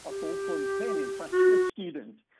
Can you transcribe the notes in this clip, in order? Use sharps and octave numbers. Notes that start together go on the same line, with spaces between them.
G4
F#4